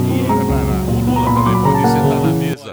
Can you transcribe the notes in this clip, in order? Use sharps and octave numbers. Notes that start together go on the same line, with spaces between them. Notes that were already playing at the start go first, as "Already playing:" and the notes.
Already playing: F#2 B2
C4
G#3 A#5
C#2
F#3
A#2
B3
A#5
A#2 B5
C6
F#3 D6
B5
C#3 A#5
A5
A#3 F#5
C#3
E3